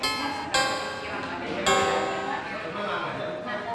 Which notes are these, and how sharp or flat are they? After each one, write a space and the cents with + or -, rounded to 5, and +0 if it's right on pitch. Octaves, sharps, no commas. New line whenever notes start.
A4 -35 C6 +0
C#4 +25 C5 +10 G5 +30
G3 +0 C4 -45 C#5 -35